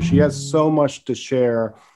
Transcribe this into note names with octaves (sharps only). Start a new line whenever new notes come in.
F3
G#2
C#3